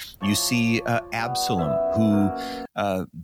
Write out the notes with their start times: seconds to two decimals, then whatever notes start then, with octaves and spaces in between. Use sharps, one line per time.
0.20 F3 C#5 A5 D6
1.17 G3 B3
1.57 F#2 B3 E5 G#5
2.11 B2 A#3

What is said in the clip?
You see uh, Absalom, who uh,